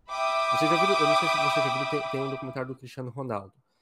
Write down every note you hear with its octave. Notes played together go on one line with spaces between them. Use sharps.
E5 G5 B5 D6 D#6